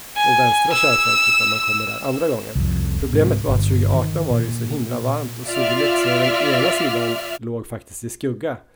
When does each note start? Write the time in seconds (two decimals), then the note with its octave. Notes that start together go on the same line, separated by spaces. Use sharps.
0.17 G#5
0.73 E6
2.55 C2 F2
3.14 G#2 C3
3.48 G1
3.94 D#3
4.31 A#2
5.46 F4 D5 E5 F6